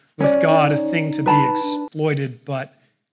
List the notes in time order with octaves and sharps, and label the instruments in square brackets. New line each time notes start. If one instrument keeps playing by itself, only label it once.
[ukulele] C#4 D5 [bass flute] C#5
[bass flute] D#4
[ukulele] B4 A5 B5
[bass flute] D4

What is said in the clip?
with God a thing to be exploited, but